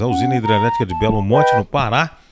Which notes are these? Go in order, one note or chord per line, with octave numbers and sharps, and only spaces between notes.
C#4 F#5
A#5
A5
B4 D#5 G5